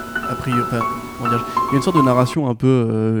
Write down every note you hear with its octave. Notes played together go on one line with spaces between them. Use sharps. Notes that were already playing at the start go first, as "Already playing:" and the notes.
Already playing: E6 F#6
F#6
E6
E6
C#6
E6
C6
C#6
C6